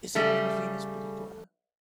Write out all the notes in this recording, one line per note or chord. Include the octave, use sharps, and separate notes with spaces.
C#3 G3 A3